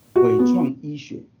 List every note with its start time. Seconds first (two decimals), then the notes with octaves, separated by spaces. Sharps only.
0.16 F#4
0.39 B3